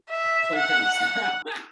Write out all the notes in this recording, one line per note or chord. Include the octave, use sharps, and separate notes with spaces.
E5
F#5
F#5